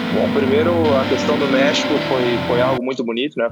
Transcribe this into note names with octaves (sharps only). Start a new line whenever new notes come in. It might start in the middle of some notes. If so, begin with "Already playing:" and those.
Already playing: A3 B3
G2
G2
G2
G2
B2 A#3 C4
F#3 C4 D4
F#3 A#3 C4
F#3 B3 C#4
F#3
C4 D4
F#3
D#3 D4 E4
C3
F2
C3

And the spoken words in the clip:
Bom, primeiro a questão do México foi, foi algo muito bonito, né?